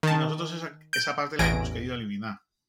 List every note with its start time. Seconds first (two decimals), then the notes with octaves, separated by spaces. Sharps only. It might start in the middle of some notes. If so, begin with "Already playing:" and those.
0.03 D#3 A5
0.93 G6 D7
1.39 A1 E2 G#5 A#6 D7